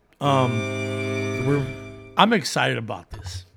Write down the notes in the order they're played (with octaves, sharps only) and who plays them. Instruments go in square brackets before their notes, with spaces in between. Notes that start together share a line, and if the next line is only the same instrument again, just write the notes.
[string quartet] G#2 C3 D6